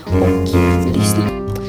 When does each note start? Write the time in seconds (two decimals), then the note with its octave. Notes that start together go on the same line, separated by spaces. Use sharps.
0.12 F#2
0.53 F2
0.96 G#2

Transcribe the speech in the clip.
och lyssna.